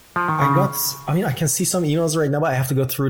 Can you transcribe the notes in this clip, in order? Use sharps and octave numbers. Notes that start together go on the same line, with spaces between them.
F3
D#3
C#3